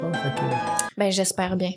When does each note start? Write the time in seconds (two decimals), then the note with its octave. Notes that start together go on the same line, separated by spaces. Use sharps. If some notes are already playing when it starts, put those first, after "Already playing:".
Already playing: C4
0.14 A3 G5
0.36 E3 A5
0.51 G#5
0.60 A2
0.67 G#5